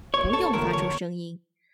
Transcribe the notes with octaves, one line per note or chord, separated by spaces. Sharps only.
C#5
A4
E2 D3 F3 A3 A#4
C#5